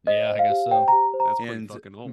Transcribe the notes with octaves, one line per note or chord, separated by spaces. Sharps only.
C5 D#5
C5
F5
G4
C5 G5
G4 A#5
C5
A#5